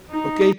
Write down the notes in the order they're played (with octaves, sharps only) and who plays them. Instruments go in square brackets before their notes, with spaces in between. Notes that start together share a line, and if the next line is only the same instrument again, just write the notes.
[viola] D#4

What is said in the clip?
¿Ok?